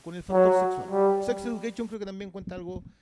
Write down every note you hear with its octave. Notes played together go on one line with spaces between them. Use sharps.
F#3
G3